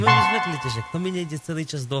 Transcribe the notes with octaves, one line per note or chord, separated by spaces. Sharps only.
F#5 A5 C6 C#6